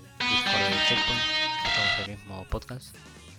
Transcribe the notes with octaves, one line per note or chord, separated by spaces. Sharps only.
B3
G3
D#4
D#4 A#5
E5 F5